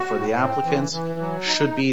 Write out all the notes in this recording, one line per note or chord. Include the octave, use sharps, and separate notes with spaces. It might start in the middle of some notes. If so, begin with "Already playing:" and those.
Already playing: F#4
A2
C4
E3
E3
F#3
D#4